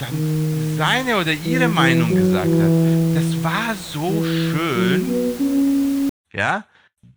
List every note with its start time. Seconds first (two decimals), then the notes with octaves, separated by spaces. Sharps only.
0.12 D#3
1.45 E3
1.78 E3
2.11 F#3
2.44 E3
4.08 E3
4.75 F#3
5.07 B3
5.40 C#4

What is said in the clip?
dann seine oder ihre Meinung gesagt hat. Das war so schön. Ja.